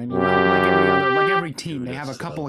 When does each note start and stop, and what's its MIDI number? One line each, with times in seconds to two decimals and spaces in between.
0.12 1.00 42
0.12 1.39 67